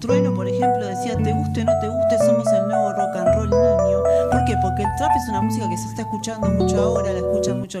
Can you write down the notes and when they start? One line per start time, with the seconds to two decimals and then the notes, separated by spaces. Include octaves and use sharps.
0.09 A2 F#3 B3 B4
0.62 F#5
1.14 F#2 D3 A3
1.68 E5
2.20 B2 A3 D5
2.46 E5
2.73 F#5
2.99 F#5
3.26 E2 B2 B3 E5
3.52 B4
3.79 D5
4.05 E5
4.31 E2 B2 B3 F#5
4.85 A5
5.10 A5
5.37 A2 A3
6.42 E2 B2 F#3 A3 D5
6.60 F#4
6.77 B4
6.96 D5
7.48 B2 B3